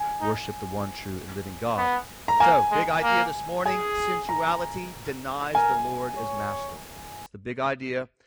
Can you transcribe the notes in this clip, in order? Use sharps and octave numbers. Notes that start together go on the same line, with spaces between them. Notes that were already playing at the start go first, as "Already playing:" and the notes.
Already playing: G#5
D#4
B3
A#5
A#3 G#5
G#3
A#3
G#4 G#5
A#5
A#4 G#5
C#5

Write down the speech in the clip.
worship the one true and living God. So, big idea this morning, sensuality denies the Lord as master. It's the big idea.